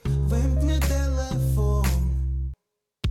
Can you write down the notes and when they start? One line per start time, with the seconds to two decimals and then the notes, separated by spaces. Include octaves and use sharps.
0.05 C#2
1.31 C2